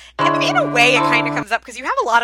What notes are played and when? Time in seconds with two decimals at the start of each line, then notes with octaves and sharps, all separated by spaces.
0.19 D3 G#3 C#4 E4
0.96 C4 E4 A4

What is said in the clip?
I mean, in a way, it kind of comes up because you have a lot